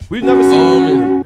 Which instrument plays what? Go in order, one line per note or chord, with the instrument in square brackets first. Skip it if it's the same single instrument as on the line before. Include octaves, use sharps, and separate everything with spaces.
[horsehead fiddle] C#4 F#4